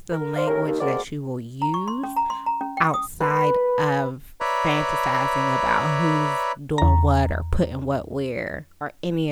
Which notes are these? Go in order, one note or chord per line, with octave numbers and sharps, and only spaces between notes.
A#4
C5 D5 F5
D#2 A2 C#4 A#4
D#2
G#3 A#3 C4 F#4 A#4 D5
A#5
C#6
C6
C#4
A#5
C6
A#5
C#4
G5
D#6
B4
B4 C#5 D5 E5 A#5 B5
E2 A#5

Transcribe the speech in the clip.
the language that you will use outside of fantasizing about who's doing what or putting what where or any